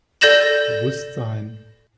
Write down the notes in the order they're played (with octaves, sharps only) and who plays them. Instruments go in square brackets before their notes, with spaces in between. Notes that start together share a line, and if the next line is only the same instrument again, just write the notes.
[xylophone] A4 D5 G6 A#6 E7 F#7